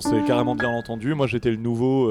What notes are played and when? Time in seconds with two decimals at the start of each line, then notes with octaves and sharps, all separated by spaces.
0.05 D4
0.60 G#6